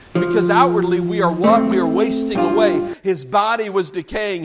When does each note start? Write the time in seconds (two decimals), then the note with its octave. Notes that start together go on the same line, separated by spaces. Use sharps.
0.15 F3
1.44 A3 C4
2.35 G2 F4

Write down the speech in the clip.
Because outwardly we are what? We are wasting away. His body was decaying.